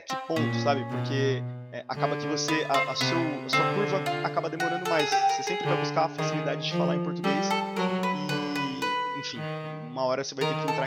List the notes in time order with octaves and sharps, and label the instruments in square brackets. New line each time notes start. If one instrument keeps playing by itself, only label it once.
[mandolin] C4
[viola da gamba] A#2 [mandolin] C#4
[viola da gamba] B2
D3
[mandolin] B3
C4
[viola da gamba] C3 [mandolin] B3
[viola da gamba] D3 [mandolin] C4
[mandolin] F4
F#4
A4
G#4
G4
A#4
G#4
[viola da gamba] D3
[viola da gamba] D#3 [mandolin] G#4
[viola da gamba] F3
[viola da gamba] G3 [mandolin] A4
[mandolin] A4
[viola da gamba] F#3 [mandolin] A#4
[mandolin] B4
[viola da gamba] D3 [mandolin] B4
[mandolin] B4
B4
[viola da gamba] D#3
[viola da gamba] D#3 [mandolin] A#4
[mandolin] A4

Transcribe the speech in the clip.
que ponto, sabe? Porque é, acaba que você, a, a, seu, a sua curva acaba demorando mais. Você sempre vai buscar a facilidade de falar em português e, enfim, uma hora você vai ter que entrar